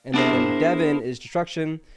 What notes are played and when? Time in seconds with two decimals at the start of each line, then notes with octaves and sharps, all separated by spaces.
0.14 B3 D4 E4 G#4 A#4 C5